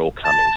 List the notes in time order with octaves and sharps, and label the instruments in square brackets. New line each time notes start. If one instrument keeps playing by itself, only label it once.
[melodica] A5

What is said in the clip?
all coming.